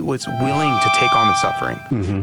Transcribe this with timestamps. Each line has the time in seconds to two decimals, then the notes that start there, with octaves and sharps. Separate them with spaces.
0.22 E5 G5
0.64 D6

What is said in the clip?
was willing to take on the suffering. Mm-hmm.